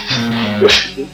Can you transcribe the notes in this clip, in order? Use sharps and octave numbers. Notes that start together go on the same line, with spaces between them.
C3
A#2
A#2
G#2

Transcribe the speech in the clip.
eu